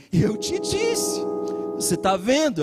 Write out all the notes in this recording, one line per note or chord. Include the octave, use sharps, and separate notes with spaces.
B1 G2 E4 G#4